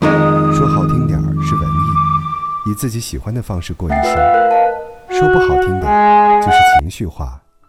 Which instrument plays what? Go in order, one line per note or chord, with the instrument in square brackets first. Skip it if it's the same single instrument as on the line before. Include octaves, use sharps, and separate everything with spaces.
[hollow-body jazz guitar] F2 D#3 G#3 [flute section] D#6
[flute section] D6
[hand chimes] A3 E5 F#5 G5 A6 C7
F4 B4 E6
B4 F5 F#6
A#4 F#6
D#5 F5 A5
[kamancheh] F#4
G#3
F#5